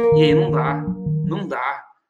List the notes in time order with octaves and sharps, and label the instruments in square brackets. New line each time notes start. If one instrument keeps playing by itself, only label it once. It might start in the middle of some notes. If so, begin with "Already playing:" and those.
Already playing: [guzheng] A#3
[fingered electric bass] D#3
D#3
D#3
D4
F#3
D#3
F#3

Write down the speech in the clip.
E aí não dá. Não dá.